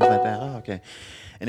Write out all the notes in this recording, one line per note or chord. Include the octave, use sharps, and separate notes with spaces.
F#4 B4